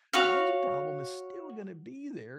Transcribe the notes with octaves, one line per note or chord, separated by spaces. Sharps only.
F#4 C#5 F5